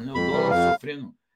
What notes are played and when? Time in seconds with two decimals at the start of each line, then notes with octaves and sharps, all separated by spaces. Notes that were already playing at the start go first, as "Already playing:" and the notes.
0.15 F2 B5
0.32 C3 E3 G3
0.51 F2 F5